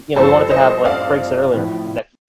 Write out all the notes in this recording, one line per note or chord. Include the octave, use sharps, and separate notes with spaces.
G2 F3 A4 C5
C5 D#5
D5 F5
A2 F3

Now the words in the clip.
You know, we want it to have like Craig said earlier, that